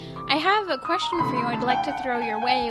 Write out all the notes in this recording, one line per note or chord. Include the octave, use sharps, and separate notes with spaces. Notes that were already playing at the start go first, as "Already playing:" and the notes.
Already playing: F2 C3 E3
D6
E6
E6
D#6
A#5
C6
D2 C3 E3 B5
B5
A5
G5
F#5
A5
G#5
G5
G#5